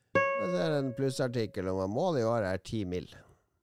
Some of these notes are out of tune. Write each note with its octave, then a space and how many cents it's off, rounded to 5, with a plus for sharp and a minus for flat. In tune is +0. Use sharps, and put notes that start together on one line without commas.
C#5 -15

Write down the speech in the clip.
Og så er det en plussartikkel om at målet i år er ti mil.